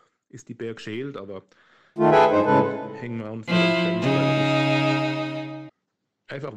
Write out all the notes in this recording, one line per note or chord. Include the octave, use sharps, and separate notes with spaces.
D#3 A3 F4
G#4 A4 B4 E5 G5 G#5
G2 D#4 C5
A2 C#3 G#3 A4 B4
F3 E4
C#3 D#4